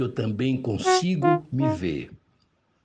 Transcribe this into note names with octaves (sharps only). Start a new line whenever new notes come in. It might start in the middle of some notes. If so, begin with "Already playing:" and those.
F#4
F4
D#4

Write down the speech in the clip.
eu também consigo me ver.